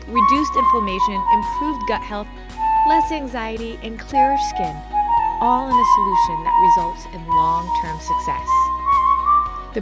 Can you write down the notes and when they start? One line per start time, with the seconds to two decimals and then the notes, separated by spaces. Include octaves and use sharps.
0.15 C6
0.22 C#6
0.56 C#6
0.60 C6
1.00 B5
1.26 A#5
1.52 B5
2.58 A5
4.14 G#5
4.53 F#5
4.93 G#5
5.08 A#5
5.19 A5
5.39 A5
5.46 A#5
5.72 B5
5.82 C6
5.91 B5
6.11 A#5
6.46 B5
6.51 A#5
7.29 B5
7.68 A#5
8.08 B5
8.48 C6
8.86 C#6
8.97 C6
9.07 C#6
9.26 D6